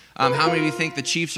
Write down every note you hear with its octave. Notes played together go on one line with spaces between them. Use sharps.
B4
A#4
F4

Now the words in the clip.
Um, how many of you think the Chiefs